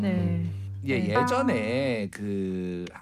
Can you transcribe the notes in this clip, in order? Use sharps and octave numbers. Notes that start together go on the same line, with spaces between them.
G2
B3